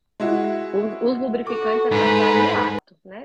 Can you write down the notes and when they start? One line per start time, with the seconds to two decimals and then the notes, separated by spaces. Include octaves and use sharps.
0.20 G#3 E4 F#4
1.47 F#4 A4 D6
1.91 G#2 B4